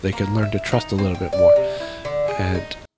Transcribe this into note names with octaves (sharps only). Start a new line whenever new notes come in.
A#3
E5
D#4
C4
G5
D5
C3
E4
D3
G#4
D#4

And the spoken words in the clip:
They could learn to trust a little bit more. And